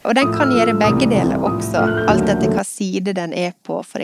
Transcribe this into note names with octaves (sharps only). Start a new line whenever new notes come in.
A2 F3 A3 D#6
E6
F6
A2 F3 A3 E6
C2 C3 E3 G3 D#6
C2 C3 E3 G3
A2 F3 A3 D#6
A2 F3 A3 F6
F#6
G6
D#2 D3 F#3 A3
D3 F#3 A3